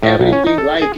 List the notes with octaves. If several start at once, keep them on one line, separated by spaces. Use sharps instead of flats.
A2
B1
C#4
D#4
A4
G#4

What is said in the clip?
everything like